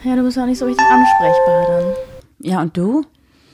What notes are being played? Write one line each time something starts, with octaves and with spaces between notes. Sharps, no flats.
G4
G4 A5
G5
C5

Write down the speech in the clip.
Ja, du bist auch nicht so richtig ansprechbar dann. Ja, und du?